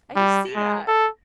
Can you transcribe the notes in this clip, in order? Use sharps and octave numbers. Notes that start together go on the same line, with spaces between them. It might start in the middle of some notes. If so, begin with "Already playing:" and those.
G3
G#3
A4